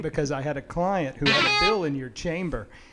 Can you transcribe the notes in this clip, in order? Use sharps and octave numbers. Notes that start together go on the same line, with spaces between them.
A3
C#4
F4
E4
G#4